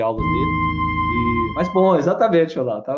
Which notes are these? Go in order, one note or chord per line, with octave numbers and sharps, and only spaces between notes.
A1 E2 D#3 C6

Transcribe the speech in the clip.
aulas dele, e, mas bom, exatamente, lá, tá?